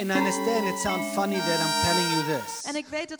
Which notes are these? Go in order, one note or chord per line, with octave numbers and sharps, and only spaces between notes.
G3 C#4 G4 A4 A#5 B5
G#3 D4 E5
A#4 G5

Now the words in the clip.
And I understand it sounds funny that I'm telling you this En ik weet dat